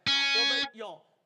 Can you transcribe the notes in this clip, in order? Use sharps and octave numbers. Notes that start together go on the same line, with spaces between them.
C#4